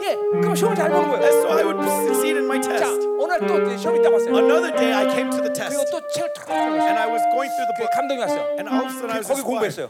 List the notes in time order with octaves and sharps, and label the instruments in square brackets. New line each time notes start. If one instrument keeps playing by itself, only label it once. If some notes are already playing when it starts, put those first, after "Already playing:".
Already playing: [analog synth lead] G#4
[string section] F3
G3
D4
[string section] D4 [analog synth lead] A#4
[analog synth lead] C5
[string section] G3 [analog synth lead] A#4
[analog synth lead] G#4
G4
[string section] D4
[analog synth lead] C5
A#4
[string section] C4 [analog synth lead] G#4
[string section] C4
G3
[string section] A#3 [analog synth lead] A#4
[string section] C4
[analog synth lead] D#5
[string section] C4 [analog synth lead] D5
[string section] D#4 [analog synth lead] G5
[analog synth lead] F5
D#5
F5
[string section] D4
C4